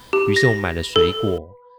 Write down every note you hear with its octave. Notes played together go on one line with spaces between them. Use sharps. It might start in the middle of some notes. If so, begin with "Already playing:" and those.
G4
A#6
A4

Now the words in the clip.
于是我们买了水果。